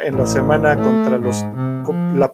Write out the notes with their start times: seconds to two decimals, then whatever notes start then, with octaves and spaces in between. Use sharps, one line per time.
0.12 A1
0.78 A3
1.22 G#2
1.56 C3
1.88 F3